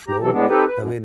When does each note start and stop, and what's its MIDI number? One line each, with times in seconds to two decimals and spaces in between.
0.08 0.16 67
0.08 0.16 82
0.21 0.30 48
0.21 0.30 52
0.21 0.30 54
0.21 0.30 69
0.32 0.46 45
0.32 0.46 56
0.32 0.46 59
0.32 0.46 62
0.49 0.64 60
0.49 0.64 63
0.49 0.64 67
0.49 0.64 69
0.49 0.64 71
0.67 0.78 71
0.79 0.88 42
0.79 0.88 47